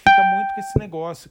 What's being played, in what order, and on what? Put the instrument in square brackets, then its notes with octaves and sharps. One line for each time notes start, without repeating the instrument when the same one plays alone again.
[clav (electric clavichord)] G5